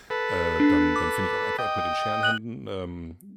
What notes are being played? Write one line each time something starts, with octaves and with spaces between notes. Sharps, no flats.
A4 B4
D4
D6
D#5 G5
F#6 F#7